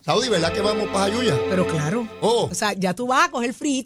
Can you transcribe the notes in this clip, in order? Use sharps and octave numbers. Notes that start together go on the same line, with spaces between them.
F#2 C4 A4 E5 D#6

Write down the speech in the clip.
Saudi, ¿verdad que vamos para Jayuya? Pero claro. Oh. O sea, ya tú vas a coger frío.